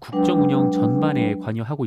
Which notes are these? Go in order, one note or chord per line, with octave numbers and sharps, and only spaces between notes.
F#3 G#3 D4 B4 G5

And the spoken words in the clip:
국정 운영 전반에 관여하고